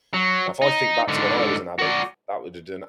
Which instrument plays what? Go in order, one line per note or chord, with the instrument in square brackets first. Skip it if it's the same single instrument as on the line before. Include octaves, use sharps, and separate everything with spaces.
[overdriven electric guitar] F#3
D#4
G#2 D3
F#4 D5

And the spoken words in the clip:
Now, if I think back to when I was an addict, that would have done